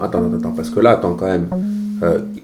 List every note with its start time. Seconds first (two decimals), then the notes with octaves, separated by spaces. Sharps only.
0.17 A#3
1.52 F#3
1.63 G#3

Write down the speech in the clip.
Attends, attends, attends, parce que là, attends quand même. Euh,